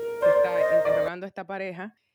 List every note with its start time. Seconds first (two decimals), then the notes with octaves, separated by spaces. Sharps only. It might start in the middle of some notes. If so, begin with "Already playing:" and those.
Already playing: A#4
0.22 C5 D5
0.59 D#5
0.85 D5